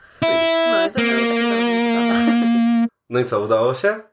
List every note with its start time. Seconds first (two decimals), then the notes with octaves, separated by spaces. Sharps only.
0.22 E4
0.98 A#3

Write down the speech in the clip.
Si. No i to było takie założenie, to prawda. No i co, udało się?